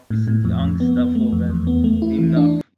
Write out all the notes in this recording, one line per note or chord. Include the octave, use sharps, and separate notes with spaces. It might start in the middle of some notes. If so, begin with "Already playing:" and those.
A2
A2
F2
F2
B3
B3
A3
F2
E2
B3
A3
E4
E3
D4